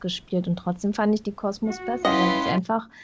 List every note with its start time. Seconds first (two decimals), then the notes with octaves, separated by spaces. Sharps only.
1.66 F#4
2.05 C#4 E4 F4 G4 B4 D#5 F#5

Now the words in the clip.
gespielt und trotzdem fand ich die Cosmos besser, weil sie sich einfach